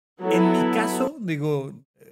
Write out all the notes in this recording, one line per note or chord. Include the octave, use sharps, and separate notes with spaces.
F#3 B3 E4 A4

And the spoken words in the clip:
En mi caso, digo,